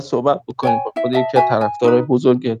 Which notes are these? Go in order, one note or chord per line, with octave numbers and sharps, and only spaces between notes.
C#5 G5 G#5
E4 E5
D#5 E5 A5
F#4 B4 E5 G#5
G#5
D#4 B4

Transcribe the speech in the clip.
صحبت بکنیم. با خود یکی از طرفدارای بزرگ